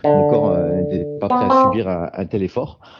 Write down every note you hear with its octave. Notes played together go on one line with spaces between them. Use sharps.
D3
B3
C4